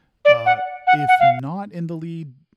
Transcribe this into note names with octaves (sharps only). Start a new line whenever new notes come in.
D5
F#5
F#5
F#5
F5